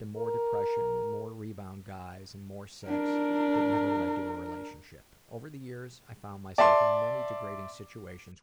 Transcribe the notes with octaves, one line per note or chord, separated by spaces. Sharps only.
A#4
D4 A#4
D5 E5 A5 C6